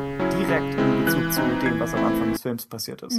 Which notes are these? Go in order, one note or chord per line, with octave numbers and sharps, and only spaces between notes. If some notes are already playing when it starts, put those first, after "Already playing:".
Already playing: C#3
F#3 C#4 E4
C#3
G#3 C4 E4
E3 F#6
C4 D#4
E3 G#6
A3 C4 E4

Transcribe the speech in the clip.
ist direkt im Bezug zu dem, was am Anfang des Films passiert ist.